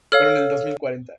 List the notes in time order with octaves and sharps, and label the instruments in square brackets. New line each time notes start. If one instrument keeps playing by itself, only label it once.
[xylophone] A4 C#5 F5 F6